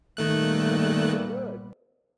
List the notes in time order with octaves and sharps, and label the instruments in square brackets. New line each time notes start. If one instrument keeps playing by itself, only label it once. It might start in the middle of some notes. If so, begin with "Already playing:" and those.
[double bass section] A#2 G3 B3 [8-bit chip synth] D#3 A3 F#6